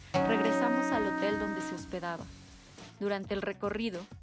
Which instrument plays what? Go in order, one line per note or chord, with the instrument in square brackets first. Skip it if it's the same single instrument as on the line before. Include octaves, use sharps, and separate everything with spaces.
[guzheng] F#3 C#4 [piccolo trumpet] D#4